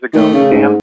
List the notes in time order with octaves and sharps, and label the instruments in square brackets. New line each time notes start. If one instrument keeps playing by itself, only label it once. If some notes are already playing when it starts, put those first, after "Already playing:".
[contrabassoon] D#3 [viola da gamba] A3
[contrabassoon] C#3
G#2